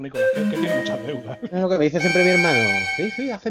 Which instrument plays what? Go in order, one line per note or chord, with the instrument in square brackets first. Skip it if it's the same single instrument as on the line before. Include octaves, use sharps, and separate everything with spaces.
[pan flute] C5
G#3
E4
D#5
[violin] G5 C#7